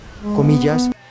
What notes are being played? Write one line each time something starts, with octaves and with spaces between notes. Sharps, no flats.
G#3
B3
B3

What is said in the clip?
comillas,